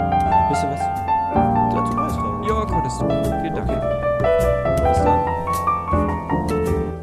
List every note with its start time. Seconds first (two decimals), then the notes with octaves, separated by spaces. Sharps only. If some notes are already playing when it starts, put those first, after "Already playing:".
Already playing: F2 D3 G3 F5 G5
0.12 G5
0.32 A5
0.53 F5
0.80 G5
1.08 A5
1.35 A#1 A#2 G3 A#3 G5
1.55 A5
1.77 C#6
1.97 D6
2.18 C#6
2.45 C#6
2.72 A5
2.99 C#2 C#3 E3 A3 D5
3.82 D5
4.03 D5
4.24 E5
4.44 D5
4.65 F2 C#3 F3 E5
4.85 G5
5.06 A5
5.27 A#5
5.47 C#6
5.67 D6
5.88 C#6
6.08 A#5
6.30 E1 D2 D3 F3 A#5